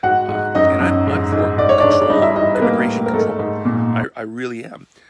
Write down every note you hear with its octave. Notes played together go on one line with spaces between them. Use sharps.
G#2 F#4 F#5
G#2
F#2 D#4 D#5
F#2
G#2
G#2
G#2 D5
C#5
G#2 D4 D5
G2 D#4 D#5
E4 E5
G2 D#4 D#5
B4
A2 A#3 A#4
A2
A#4
G#2 A3 A4
G#2
A#2